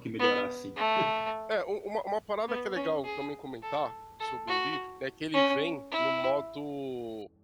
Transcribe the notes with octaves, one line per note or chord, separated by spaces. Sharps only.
B3
A3
B3
C#4
G#4
A4
A4
F#4
C#4
E4